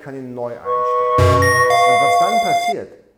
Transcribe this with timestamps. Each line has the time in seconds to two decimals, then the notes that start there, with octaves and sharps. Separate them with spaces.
0.65 B4 D#5 C#6
1.18 F#2 B2
1.42 A#6
1.70 F5